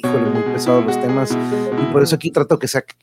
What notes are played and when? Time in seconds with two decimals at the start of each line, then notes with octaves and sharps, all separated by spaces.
0.03 B2 C#5
0.25 G#3
0.35 G#4
0.46 B2
0.66 B2 E4
0.88 G#3 F#4
1.09 G#3 G#4
1.30 B2 E4
1.52 G#3
1.72 B2
1.78 E4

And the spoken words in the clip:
híjole, muy pesado los temas y por eso aquí trato que sea